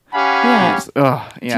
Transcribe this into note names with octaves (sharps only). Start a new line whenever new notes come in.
C#4 G4 F5 F#5 G#5 B5